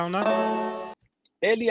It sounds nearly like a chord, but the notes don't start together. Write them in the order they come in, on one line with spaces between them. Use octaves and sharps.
G#3 A3 F#3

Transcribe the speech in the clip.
עונה? אלי